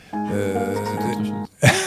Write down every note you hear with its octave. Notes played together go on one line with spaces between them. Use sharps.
G#2 G#5
A#3
A#3 F5
A#3 A#5
A#5
G#2 G#5
G#2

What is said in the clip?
Euh, c'est autre chose.